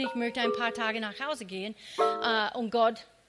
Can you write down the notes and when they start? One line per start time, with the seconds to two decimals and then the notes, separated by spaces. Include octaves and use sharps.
0.04 C5 A#5
0.42 G#4 B4
1.98 E4 G4 A4 D5 F5 E6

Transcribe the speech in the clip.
Ich möchte ein paar Tage nach Hause gehen und Gott